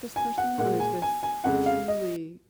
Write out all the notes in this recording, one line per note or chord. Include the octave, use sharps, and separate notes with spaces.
G#5
F#5
A#2 G#3 F#5
G#5
G#5
G#5
F2 C#3 G#3 F#5
F5
D#5